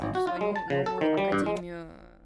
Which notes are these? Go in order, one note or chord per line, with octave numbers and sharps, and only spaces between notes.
G#1
F#4
F4
G#3
A5
C#3
A4
D#3
G3
G2
G#3